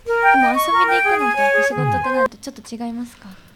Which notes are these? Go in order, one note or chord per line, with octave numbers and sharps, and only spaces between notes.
A#4
G5
D#5
C#6
A#4
G5
G#4
G#5
C#5
G#4
G#4
G#5
C5